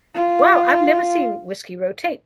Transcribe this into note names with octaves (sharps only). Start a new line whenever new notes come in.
F4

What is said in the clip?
Wow, I've never seen whiskey rotate.